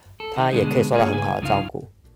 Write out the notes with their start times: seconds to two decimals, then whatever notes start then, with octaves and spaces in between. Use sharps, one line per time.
0.20 A4
0.36 D#3 D#4
0.53 B2 D3 G#3
0.94 A#3 F4 G#4 C#5
1.13 C#2 B4 G#5
1.42 F#2 C#3 D#4 F4 F5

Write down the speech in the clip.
他也可以受到很好的照顾，